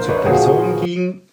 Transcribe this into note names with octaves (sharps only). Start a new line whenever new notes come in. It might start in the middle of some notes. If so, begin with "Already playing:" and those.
Already playing: A#1 A#4 C5
B4 C#5
A#2 F3 F#4 G#4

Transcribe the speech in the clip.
zu Person ging